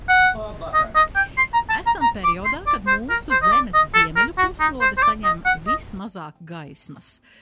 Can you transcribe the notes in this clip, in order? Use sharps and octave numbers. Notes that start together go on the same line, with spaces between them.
F#5
D#5
D#5
G5
C6
A#5
A5
A#5
A#5
D6
C6
D5
C5
A#4
C5
D#5
D5
D#5
A4
A#4
F#4
D#4
C5
C5
D5
D#5
F#5
D#5